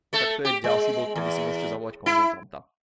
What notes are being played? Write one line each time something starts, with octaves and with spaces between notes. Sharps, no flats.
A3 A4
G4
G#3
E2
E4